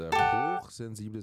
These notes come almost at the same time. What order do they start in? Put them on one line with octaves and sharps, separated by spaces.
A4 G4 F#5